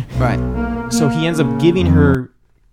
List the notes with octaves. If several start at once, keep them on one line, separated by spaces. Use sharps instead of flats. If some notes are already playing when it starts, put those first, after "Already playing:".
B1
A#3
A#3
C#3
F2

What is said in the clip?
right. so he ends up giving her